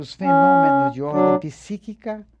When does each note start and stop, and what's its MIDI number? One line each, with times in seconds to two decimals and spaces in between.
0.23 0.87 61
1.12 1.35 54
1.12 1.35 62